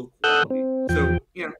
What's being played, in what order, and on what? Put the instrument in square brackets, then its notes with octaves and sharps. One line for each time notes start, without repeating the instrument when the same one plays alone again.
[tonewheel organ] A4 F#5 D#6 E6 F#6 G6
C4
E2 F3 G5